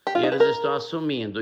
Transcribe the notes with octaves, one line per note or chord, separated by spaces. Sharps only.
G4
F4
D#4
B4
A#4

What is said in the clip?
e eles estão assumindo.